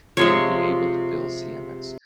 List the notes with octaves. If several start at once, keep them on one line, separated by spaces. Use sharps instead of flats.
C3 F3 G#3 C#5